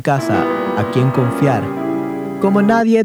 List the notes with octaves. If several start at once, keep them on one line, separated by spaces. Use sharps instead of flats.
A#2 E4
G3 B3
A#2
G3
A#2
G3
A#2 C#4
G3 A#4
C#3 G#4
G3 G4
C#3 E4
G3
C#3
G3
C#3 G#4
G3 G#4